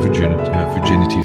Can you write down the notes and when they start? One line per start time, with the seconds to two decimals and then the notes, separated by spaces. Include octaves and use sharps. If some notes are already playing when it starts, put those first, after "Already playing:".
Already playing: F#1 E2 B2 A4 B4
0.08 G#4
0.23 D5
0.38 E5
0.53 G#5
0.69 A5
0.82 A1 A2 E3 B5
0.96 A5